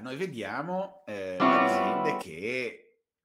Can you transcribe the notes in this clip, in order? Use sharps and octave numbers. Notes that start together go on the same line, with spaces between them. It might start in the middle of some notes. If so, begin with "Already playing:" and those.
G3 B3 C4 E4 F4 C#5